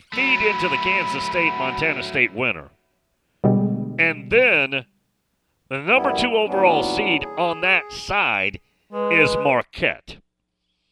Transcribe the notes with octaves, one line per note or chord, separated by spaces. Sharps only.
F#3 A3 B5
B2 D3 G3 G#3
F#2 G3 B3 E4
D#2 A2 F#3 B3 C#4 D4
G#4
G#3 B4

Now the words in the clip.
feed into the Kansas State Montana State winner. And then the number two overall seed on that side is Marquette.